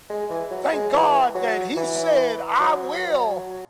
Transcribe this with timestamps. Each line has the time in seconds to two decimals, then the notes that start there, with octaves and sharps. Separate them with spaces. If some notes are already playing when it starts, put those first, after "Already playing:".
0.10 G#3
0.30 E3
0.51 F#3
0.72 G#3
0.93 E3
1.35 F#3
1.77 E3
2.60 F#3